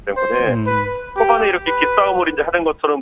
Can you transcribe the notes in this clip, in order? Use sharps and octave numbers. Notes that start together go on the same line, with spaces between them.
C5
B4
G4
B4